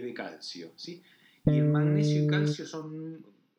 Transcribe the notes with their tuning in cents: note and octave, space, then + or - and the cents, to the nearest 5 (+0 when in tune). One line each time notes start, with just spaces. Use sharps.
D3 +30